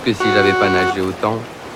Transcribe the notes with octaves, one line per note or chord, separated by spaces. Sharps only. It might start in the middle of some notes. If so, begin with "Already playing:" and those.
F#4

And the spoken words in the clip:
que si j'avais pas nagé autant,